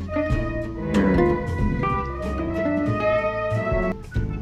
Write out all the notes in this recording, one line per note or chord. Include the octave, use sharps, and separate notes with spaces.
D#5
D#2 D#3 G#3 B4
B4
F#2 D#3 F#3 D#5
E5
D#5
A#2 F#3 E5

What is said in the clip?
うん。